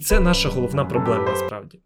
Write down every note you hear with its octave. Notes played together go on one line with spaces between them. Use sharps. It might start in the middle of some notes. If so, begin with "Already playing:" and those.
F#2 B4
F#2
G3
F#2
F#2 A4
G4
F#2 B4
C5